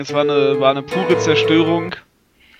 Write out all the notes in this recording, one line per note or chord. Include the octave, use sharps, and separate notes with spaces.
D3
G#4
B3 D#4 F4 F#4 G#5 A5
A2 F#3 A#3
F4 F#4 D#5 E5
C6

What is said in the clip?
Es war eine, war eine pure Zerstörung.